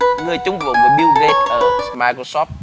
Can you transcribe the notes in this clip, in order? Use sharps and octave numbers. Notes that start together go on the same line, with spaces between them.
B4
F#5
D6
G#5
A#5
A4
C#5
C#5
B4
D5